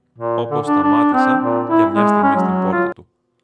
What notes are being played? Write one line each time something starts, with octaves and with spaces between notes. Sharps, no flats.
A#2
D3
D4
D4
C4
A#2
E4
G#3
C#4
F#3
F4